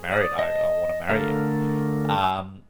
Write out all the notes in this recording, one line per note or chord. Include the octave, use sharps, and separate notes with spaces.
D5 D#6
D#5 A5
D3 A3 A4 A#4 F5